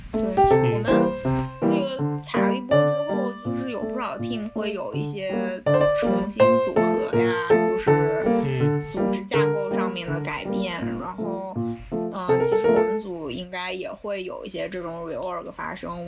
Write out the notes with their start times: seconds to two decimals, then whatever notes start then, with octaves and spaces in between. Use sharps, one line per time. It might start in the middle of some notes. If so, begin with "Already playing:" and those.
0.14 A3
0.37 G4
0.51 C3 A4
0.88 E3 G3 A#3 C5
1.25 C3
1.62 E3 G3 A#3
1.99 D3
2.34 G3 A#3
2.71 D3 D5
3.09 G3 A#3
3.45 A#2
3.82 A3
4.19 A#2
4.55 A3
4.93 D3
5.29 G3 A#3
5.66 D3 D5
5.74 C5
5.81 D5
6.02 G3 A#3
6.40 A#2 C5
6.76 F3 A3 A4
7.13 A#2 A#4
7.50 F3 A3 A4
7.87 D3 A4
8.23 G3 A#3
8.60 D3
8.97 G3 A#3
9.34 D3 A#4
9.71 G3 A#3
10.07 D3
10.45 G3 A#3
10.81 A#2
11.18 F3 A3
11.55 A#2
11.91 F3 A3
12.28 C3 A4
12.40 A#4
12.52 A4
12.64 F3 A3 A#4
12.76 A4